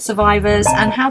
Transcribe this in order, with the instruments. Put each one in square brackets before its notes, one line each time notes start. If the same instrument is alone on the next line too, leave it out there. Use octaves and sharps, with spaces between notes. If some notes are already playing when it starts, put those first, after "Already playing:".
[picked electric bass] D#2
C2 F#2
[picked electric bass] A#1 C3 C4 [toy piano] D#5 A5 A#5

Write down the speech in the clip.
survivors, and how